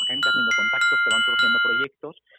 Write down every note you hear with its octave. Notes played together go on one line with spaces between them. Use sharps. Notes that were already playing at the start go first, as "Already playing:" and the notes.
Already playing: F#7
F6
C7
F6
F#7
F6